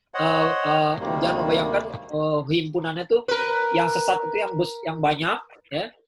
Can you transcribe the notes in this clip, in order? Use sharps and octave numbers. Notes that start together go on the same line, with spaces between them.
C5 C#5 D#5 F#5
D2 C3 D#3 G3 A#3
A#4 B4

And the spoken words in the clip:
uh, uh, jangan membayangkan uh, himpunannya tuh yang sesat itu yang bus yang banyak ya,